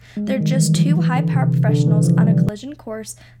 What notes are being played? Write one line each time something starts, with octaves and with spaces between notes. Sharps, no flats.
G#3
G3
D#3
E3
F3
E3
D3
C3
D3
E3
F3
G3